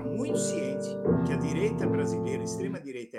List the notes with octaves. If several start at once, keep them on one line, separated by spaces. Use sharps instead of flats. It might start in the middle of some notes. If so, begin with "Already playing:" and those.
Already playing: C2 A#2 A3 D4 A4
D3 G3 A#3 D4 F4
E2 C3 F3 A#3
A2 F3 A3 C4
C3 F3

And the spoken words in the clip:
muito ciente que a direita brasileira, a extrema-direita,